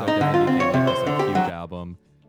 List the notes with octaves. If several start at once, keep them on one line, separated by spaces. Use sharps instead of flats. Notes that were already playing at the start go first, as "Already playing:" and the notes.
D#4
D3
F4
C4
C#5
C3
C5
D3
G4
F#3